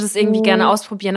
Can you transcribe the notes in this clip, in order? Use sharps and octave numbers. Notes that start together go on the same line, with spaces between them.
A3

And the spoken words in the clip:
das irgendwie gerne ausprobieren,